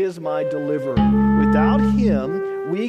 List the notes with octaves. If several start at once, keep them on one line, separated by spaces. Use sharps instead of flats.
C5
C#2 G#5
A4
G4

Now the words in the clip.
is my deliverer. Without Him, we